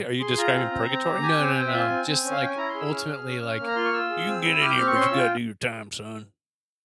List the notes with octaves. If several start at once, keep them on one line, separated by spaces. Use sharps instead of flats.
G#4 C6
F4 A#5
C4
C4
C4
G4
G4 G#5
C4
C4 G5
E5
F4
G#5
C4
C4
C#4
F5
C#4 G5
G#5
E4 A#5
C6
G#4
E6
C#4 F6
G#4
C#4
C#4
A#3
A#5
F4 C6
C#6
F4 E6
G#4
C4
E4
G4 F6
G6
C4 F6
C#6
C#4 C6
C#6
E6
F4
G5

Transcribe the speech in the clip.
now- Are you describing purgatory? no, no, no. Just like ultimately, like You can get in here, but you gotta do your time, son.